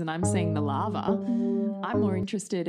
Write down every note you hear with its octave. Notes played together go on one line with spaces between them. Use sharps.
G#2 G#3
G3
G#2 G#3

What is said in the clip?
and I'm seeing the lava, mm. I'm more interested